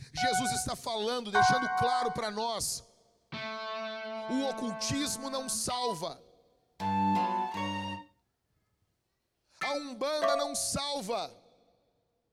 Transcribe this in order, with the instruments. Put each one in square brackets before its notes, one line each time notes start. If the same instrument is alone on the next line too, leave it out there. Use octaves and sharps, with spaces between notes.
[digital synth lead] F#5
[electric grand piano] F#5 A#5 C6 C#6 F#6 G6
[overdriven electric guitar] A3
B5
[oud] G2 [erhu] A5
[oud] F#3 B3 F4
[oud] G2 C#5 [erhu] A#5
[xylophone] E6 A6 C7 D7
C#5 E5 F5 C#6 D6